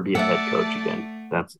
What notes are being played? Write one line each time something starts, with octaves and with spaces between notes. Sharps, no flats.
A3 D5 E5 F#5 A5 E6